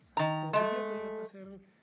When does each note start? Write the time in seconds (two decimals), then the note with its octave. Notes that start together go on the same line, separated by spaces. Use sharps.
0.17 D#3 A#5
0.53 G#3 A3